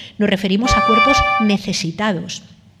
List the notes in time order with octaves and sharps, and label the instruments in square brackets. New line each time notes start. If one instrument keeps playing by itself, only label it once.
[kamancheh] D5 [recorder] G5